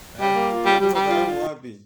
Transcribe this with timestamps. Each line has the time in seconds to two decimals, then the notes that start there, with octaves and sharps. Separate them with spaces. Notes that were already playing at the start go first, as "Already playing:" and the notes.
0.19 G3
0.35 A#3
0.50 F4
0.65 G3
0.80 G3
0.94 G3
1.09 F4
1.25 F4